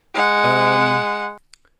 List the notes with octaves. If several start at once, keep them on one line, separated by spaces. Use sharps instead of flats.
G#3 F#5